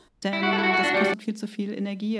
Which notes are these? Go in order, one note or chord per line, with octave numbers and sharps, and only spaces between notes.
E4
F#4
A4
E4
F#4
F#4
D4
G3